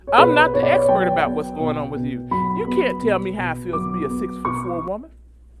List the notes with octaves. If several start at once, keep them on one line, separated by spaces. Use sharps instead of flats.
C#5
B2 B4
B2 C#5
D5
C#5
F#3 G5
B3
B2
B2
F#3 B5
B3
B2
B2
F#3 D6
B3
B2 C#6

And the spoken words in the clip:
I'm not the expert about what's going on with you. You can't tell me how it feels to be a six foot four woman.